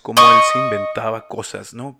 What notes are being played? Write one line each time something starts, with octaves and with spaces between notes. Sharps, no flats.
D#5 C#6